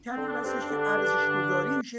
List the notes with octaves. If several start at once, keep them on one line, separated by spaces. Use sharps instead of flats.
C4
D3
D4
G2 C4
D4
D3
D4
G2
D3
G2